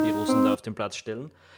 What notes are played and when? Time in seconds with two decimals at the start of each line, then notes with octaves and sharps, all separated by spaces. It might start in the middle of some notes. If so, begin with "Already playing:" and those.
Already playing: D#4
0.29 C4